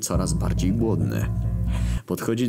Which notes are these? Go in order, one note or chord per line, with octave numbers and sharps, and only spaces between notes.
A#1 D3
G#2
G#2 D#3
D3
G#2 D#3
G#2 F3
A#1
G#2 F3
A#1